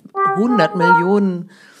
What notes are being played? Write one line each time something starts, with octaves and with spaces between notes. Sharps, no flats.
G4
G#4
A#4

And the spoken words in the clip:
100 mhm. Millionen